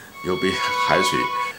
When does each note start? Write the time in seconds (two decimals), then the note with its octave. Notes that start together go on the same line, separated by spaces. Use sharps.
0.16 C#6
0.54 B4